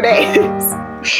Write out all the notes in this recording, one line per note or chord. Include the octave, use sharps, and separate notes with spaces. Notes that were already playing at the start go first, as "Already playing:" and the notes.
Already playing: G2
G3 D#5
D#2
D#2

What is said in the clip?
days.